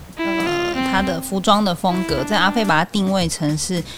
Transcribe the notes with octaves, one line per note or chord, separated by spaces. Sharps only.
E4
F4
C4
E4
D4